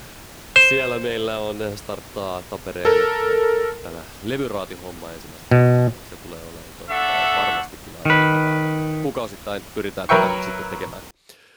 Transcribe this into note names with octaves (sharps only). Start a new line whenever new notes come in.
C5
A4 A#4
B2
A3 D4 A4 E5 F#5
D#3 B4
F#3 A#4 B4 E5 G5 C#6